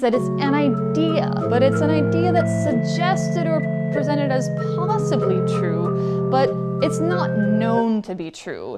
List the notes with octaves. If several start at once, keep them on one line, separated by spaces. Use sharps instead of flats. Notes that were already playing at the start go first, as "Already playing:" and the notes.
C#3 F#3 A3 F#4
A4
A4
G#4
A2 F3 A3 A4
A#4
E5
D3 F3 A3
E5
E5
C#3 E3 G#3 D#5
A4
G#4
C3 F3 G#3 A4
G#4
G4
C3 F3 G#3
A4
C5
C5